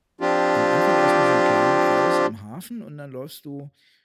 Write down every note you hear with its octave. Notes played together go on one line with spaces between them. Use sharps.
F3 C4 D4 F4 G4